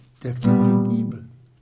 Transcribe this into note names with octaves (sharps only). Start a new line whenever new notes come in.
A#2 G3 B3